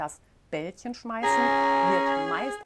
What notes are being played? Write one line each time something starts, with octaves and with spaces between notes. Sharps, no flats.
C#4 G#4 A#5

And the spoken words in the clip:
das Bällchenschmeißen wird meist